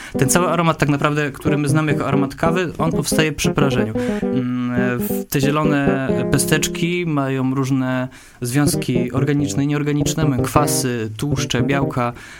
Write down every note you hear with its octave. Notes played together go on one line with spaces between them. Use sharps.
G3 B3
D#3 G3
C3 D#3
D#3 G3
G3 B3
G3 B3
G#3
B3
F3 G#3
G#3 C4
F3 G#3
G3 B3
B3
G#3 C4
B3
G#3
G3 B3
G3 B3
G#3
G3 B3
G#3 C4
G3 B3
G3 B3
F3 G#3
F3
D#3 G3
F3 G#3
B2 D3
G2
D#3
D3 F3
C3 D#3
C3 D#3
C3 D#3
C3
B2 D3
C3 D#3
F3
C3 D#3